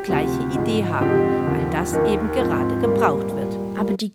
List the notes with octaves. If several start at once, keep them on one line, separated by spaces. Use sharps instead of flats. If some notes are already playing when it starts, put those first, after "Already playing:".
Already playing: G4
D2 C3 F3 C4
G#2 F3 G#3
F2 D3 F3 G#3 C4 G4
D#2 D3 F3
D#2 D#3 A#3
G#2 F3 C4
A#2 G3 A#3 A#4
A#2 G3 A#3
G3 A#3